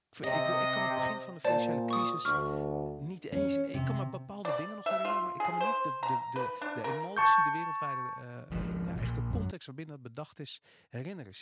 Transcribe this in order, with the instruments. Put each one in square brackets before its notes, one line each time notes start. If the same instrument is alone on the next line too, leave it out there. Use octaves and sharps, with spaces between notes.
[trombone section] C3 [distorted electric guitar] D#5
[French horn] A#2 [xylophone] C5 D5 A5
[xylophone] C#6 D#6
[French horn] D2 [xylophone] C#6 F6
[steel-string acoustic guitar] C#4
C3
[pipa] D5
E5
F4
G#4
C5
A#5
B4
D4
A#4
[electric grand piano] A5 C#6 G6
[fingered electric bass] G#1 F3
A#1
F#2